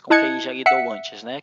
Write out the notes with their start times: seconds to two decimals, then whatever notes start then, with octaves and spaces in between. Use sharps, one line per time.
0.10 E4 D#5 A5 F#6 G#6 C#7
0.66 E5 F#5 B6 C#7